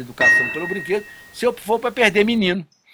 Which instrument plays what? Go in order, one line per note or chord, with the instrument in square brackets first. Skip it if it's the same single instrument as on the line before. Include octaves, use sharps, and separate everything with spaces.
[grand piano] A#6 E7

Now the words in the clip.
educação pelo brinquedo, se eu for para perder menino,